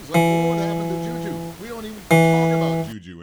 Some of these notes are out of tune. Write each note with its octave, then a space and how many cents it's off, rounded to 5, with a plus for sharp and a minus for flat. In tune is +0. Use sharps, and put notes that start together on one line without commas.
E3 +25
E3 -5